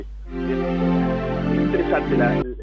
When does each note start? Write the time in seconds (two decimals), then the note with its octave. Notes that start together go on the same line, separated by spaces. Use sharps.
0.24 F3 C4 G4
0.58 F3 C4 A4
0.92 C3 A3 C4
1.26 F3 D4 A4
1.62 F3 D4 G4
1.96 D3 G3 C4 F4 A4